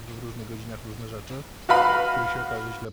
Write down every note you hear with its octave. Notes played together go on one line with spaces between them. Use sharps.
F#4 B4 F5 B5